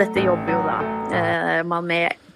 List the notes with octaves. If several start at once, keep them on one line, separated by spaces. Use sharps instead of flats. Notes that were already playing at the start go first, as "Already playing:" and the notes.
Already playing: F#3 A3
A1
F#3
A3
A2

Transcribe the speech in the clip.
dette jobber jobber jo da eh, man med